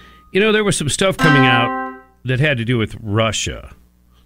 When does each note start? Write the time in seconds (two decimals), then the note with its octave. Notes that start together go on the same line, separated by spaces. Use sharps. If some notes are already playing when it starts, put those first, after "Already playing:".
Already playing: D#6
1.19 C4 D#4 G4